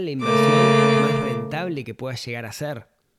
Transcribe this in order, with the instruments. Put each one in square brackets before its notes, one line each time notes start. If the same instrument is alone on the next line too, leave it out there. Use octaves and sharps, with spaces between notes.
[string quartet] C#3 A3 A#3 D6